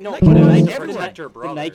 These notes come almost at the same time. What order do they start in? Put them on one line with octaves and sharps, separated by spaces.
F#3 D#3 A3 F3